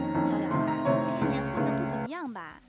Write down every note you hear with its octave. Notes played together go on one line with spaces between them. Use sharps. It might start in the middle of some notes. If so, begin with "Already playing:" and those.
Already playing: F2 D#3 A#3 C#4 A#5
F2 D#3 A#3 C#4
C3 D#3 A3 C6
A#5
C3 D#3 A3 C#5
C#2 C#3 A3
C#2 C#3 A3